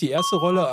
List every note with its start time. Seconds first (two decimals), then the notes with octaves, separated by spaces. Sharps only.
0.18 C#6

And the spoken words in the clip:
die erste Rolle, Okay.